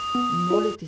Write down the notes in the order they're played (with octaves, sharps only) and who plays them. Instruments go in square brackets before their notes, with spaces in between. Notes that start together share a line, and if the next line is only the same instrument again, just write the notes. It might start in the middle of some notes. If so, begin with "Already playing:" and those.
Already playing: [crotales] D#6
[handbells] B3
F4 G#4 D5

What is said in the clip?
«Моля ти